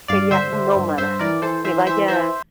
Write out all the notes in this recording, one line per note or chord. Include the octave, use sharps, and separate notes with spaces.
G2 D5 F5
D3 C5 E5
D3
G2
G2 C5 E5
E3 A#4 D5
E3 A4 C5
E3 C5 E5
E3 C5 E5
E3 C5 E5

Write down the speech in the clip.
feria nómada, que vaya